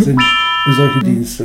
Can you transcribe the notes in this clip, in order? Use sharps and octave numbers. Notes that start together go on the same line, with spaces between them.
B5 E6 A6 D7 F7 G7